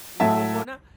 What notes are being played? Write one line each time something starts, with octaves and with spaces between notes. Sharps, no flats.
A2 F#3 A3 E5 A5